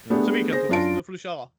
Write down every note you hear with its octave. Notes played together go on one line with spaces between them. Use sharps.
A3 B3 D4 G4 G#4
G#4 C5 A#6
F#2 D4 F4 A5 D7